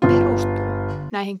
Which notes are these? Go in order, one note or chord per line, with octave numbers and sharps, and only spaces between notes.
G1 F4